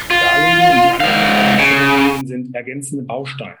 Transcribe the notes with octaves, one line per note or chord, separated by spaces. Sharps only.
F4
G#2 F5
C#3